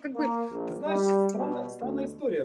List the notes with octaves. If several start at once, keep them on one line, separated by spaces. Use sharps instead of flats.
A#3
A#1
G3
B2
D2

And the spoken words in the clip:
как бы... Ты знаешь, странная, странная история.